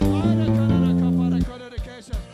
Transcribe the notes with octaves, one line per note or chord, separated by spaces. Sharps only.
G2
A2
A2
F2